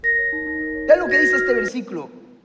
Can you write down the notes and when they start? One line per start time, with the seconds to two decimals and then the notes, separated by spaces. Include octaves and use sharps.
0.03 A#4 A#6
0.18 C#5
0.32 D#4
0.47 D#4
0.61 A#4
0.75 C#5
0.89 B4 G#6
1.04 F#4
1.11 A#6
1.19 B4
1.33 F#4 F6
1.48 B4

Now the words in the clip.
Vean lo que dice este versículo.